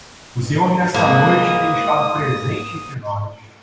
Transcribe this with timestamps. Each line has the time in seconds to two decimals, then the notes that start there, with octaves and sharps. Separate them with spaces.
0.94 G#2 A#3 B4 D#6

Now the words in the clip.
O Senhor, nessa noite, tem estado presente entre nós